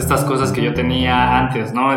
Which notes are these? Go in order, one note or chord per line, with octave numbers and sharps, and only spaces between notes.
E2
D3
G2
D3
E2
E2
B1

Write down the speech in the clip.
estas cosas que yo tenía antes, ¿no?